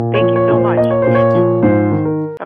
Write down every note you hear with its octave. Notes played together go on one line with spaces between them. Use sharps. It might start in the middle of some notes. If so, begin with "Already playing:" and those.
Already playing: A#2
C#5
F3
C#5
A#2
C5
A#3 D#5
C#5
A#2 C5
C#5
F3
G#2 C5
D#3
A#4